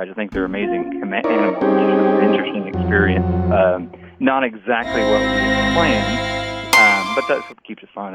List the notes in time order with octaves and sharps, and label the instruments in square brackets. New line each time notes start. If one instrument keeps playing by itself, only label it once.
[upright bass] A#3 C#4
[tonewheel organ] F4
[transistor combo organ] D#4 E4 A#4 C#5 D5
G3 C4 C#4 D#4 G4 G#4
F2 F#3
[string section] G#1 C4 A#6 [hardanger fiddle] E4 F5
[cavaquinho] C6 [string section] D6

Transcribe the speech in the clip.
I just think they're amazing animals. It just was an interesting experience. Um, not exactly what we had planned, um, but that's what keeps it fun.